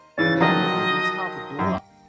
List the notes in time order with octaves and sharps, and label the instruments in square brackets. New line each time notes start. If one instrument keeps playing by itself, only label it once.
[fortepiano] C#3 E3 C#4 [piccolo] A6
[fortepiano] D#3 F3 F#3 [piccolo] D#5
[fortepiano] F#2